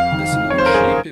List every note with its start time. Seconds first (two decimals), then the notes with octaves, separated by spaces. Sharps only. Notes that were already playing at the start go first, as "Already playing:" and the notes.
Already playing: F2 F5
0.12 D#3
0.32 D#3
0.50 C#5
0.53 F2
0.58 C5
0.66 A#4
0.74 F#1 G#4